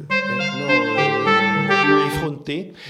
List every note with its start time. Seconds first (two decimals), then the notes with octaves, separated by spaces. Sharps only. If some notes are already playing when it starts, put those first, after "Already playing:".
Already playing: D3
0.10 G3 C5
0.39 D3 F5
0.68 D4 C5
0.97 D3 G4
1.26 G3 A4
1.55 D3
1.69 G4
1.83 D4
2.13 D3